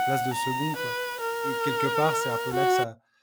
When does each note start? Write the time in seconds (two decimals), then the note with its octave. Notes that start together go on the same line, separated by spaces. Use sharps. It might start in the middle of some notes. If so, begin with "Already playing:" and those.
Already playing: F#5
0.34 A#5
0.77 B4
1.21 A#4
2.54 F#4